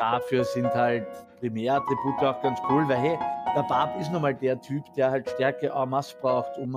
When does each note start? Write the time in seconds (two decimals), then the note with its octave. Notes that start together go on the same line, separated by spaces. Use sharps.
0.12 B4
0.39 C#5
0.64 C#5 F5
1.76 C#6
1.87 B5
1.97 A#5
2.07 G#5
2.18 D#5 F#5
2.44 F#5 A#5
2.64 C#6
2.69 G#5 B5
2.95 F5 G#5
3.21 F5 G#5
3.46 F#5 A#5
3.72 D#5 F#5
5.26 B4 D#5
6.29 C#5 F5